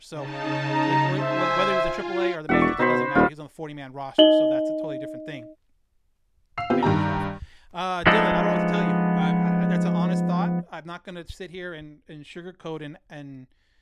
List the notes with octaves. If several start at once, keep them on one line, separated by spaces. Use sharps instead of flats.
C#3 D#4 A5
A#5
C5 E5 G#5
F4
E1 D5 E5 F#5
C#6
B2 D#4 C5 B5
D#1 G3 F4
D#4 D#5 F#7 G7
F5 E6 C7 F7
B3 C4 F4 G4
G2 D#3 G4 A#5
F3 G#3 B3 D4 D#4 A4